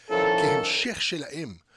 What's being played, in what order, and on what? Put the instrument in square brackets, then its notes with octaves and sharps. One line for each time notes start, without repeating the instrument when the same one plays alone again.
[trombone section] D#3 F3 C#4 E4 A4 A#4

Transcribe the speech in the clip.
כהמשך של האם,